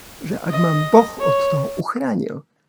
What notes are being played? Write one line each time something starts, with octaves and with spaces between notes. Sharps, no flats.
D#5
C#5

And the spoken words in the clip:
že ak mám Boh od toho uchránil,